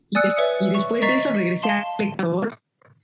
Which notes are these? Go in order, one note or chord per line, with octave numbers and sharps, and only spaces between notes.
D5 G#5 D#6 E6 F#6 C#7
B4 C#5 E5 D#6 C#7
C#6
D#5 A#5 C#6 A6 B6 C7
F5 A5 C6 G7